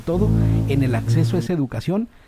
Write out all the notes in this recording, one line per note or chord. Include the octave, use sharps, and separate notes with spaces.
A1
A#2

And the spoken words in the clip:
todo en el acceso a esa educación